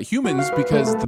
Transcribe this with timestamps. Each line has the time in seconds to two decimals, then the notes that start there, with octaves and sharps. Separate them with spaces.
0.25 F#4
0.39 F5
0.53 B4
0.72 A3
0.87 A4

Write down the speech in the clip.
humans because the,